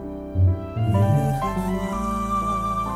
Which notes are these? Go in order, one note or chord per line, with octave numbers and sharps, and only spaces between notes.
F#2
A2
G2
A2
D3
C#3
F#3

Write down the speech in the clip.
耶和华